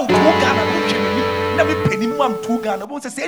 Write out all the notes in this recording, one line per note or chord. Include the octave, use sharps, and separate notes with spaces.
F#3 G#3 D4 A4 B4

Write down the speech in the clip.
wo tu ghana no wohwɛ m'anim na mepɛ nim ma mtu ghana wobɛhu sɛ saa